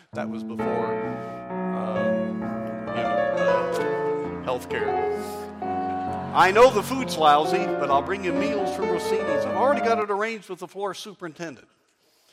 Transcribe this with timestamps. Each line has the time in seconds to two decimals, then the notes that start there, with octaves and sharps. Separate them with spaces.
0.13 A2
0.59 B1 A4
1.04 B1
1.50 F#3
1.96 A2 C#5
2.42 B1
2.87 B1 D5
2.96 F5
3.05 D5
3.18 C#5
3.33 F3 C#5
3.48 B4
3.79 D3 A4
4.24 F2
4.70 F2 A4
4.79 G#4
4.88 F#4
4.96 G#4
5.16 G#3
5.62 F#2 F#4
6.07 F#1
6.53 F#1
6.99 F3
7.44 F3 F#4
7.52 F4
7.60 D4
7.68 F4
7.90 F2
8.29 C#4
8.36 F2 D4
8.59 F#4
8.82 G#3 A4
9.04 A4
9.19 D5
9.27 G#2 C#5
9.50 D5
9.73 G#3 F5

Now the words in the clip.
That was before, um, you know, uh, the health care. I know the food's lousy, but I'll bring you meals from Rossini's. I've already got it arranged with the floor superintendent.